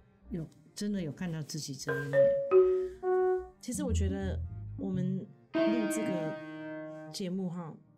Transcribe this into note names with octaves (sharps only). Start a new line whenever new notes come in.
A#4
C#5
F#4
F#4
F#3
E2
C#4
E1
G#1
C#4
C#3
D#3 D#4 E4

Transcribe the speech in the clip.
有。真的有看到自己这一面。其实我觉得我们录这个节目哈，